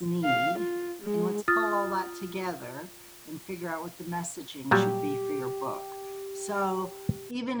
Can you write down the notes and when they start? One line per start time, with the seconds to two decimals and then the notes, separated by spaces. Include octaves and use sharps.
0.24 F5
0.58 F4
1.02 G#3
1.48 F4 D#6 F6 A6
4.71 A#2 F#3 G3 G4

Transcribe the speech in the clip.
need? And let's pull all that together and figure out what the messaging should be for your book. So even